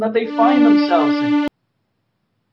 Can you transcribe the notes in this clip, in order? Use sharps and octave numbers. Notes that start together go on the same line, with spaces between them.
D4